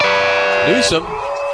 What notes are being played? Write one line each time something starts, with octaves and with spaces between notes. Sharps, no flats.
B4 D5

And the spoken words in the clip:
Newsome